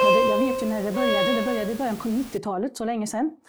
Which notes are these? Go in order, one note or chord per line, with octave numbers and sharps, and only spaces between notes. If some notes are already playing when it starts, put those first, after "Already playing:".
Already playing: C5
C#5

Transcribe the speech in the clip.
Jag vet ju när det började. Det började i början på 90-talet, så länge sedan,